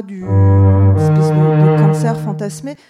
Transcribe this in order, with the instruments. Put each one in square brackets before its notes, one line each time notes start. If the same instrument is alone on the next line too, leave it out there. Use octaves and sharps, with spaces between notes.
[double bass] G2
D#3